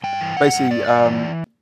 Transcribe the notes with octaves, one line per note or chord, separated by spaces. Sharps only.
G2 G5
E3
E3 F#5
G2
G2 D5
G2
E3